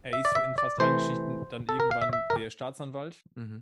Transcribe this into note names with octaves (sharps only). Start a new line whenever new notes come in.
E5
D5
E5
D5
C3 E3 A3 C5
A4
A#4
F5
E5
E5
A#4